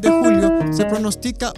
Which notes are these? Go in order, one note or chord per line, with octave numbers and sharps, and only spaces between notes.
E4
E4
E4
D#3
G#3